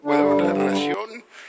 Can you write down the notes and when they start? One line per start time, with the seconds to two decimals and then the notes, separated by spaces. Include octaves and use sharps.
0.05 D3 D4
0.21 G2 G3
0.37 G2 F3
0.53 D3 G3
0.70 D3 G3